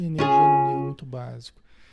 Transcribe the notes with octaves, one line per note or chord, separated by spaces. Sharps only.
C#4 F4 G#4